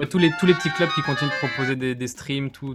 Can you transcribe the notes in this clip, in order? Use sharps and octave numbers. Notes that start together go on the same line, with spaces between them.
A5
F5
F#4
G5
F#4
D#6
G#5
D5
C5
E4
F#5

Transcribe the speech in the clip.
Ouais, tous, les, tous les petits clubs qui continuent de proposer des, des streams, tous